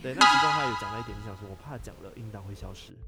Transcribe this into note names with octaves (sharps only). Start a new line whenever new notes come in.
G#5 B5 D#6 F6